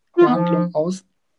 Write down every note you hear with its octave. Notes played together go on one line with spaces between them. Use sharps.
F4
B3
F3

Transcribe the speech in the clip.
Behandlung aus?